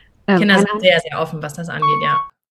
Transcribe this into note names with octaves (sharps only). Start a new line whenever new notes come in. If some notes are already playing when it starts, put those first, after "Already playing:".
C#6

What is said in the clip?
Ähm, Kinder sind sehr, sehr offen, was das angeht, ja.